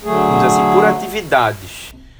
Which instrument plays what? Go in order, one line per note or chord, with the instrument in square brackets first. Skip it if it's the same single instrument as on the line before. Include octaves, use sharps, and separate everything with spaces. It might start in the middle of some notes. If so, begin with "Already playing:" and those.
[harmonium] D3 F#3 A3 G#4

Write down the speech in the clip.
vamos dizer assim, por atividades